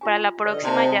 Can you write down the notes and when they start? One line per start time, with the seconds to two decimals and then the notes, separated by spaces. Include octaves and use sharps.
0.01 F4 G4 G#5
0.45 D3 G4 B4 D5 D#5
0.64 C3 C4 D#4 C5 D5 D#5 A5